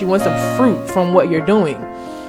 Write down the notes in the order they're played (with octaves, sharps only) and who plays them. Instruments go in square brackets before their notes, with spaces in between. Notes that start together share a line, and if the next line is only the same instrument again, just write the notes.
[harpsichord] A#2 [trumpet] D#5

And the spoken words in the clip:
You want some fruit from what you're doing.